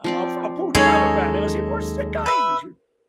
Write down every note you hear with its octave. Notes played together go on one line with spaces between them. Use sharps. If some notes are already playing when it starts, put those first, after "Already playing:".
F3 C4 D5
D#2 F#3 G#3 C#4 D#4 G#4 A4 C#5
B4 E5